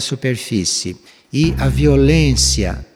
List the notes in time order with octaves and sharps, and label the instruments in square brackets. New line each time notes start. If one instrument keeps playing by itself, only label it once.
[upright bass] C2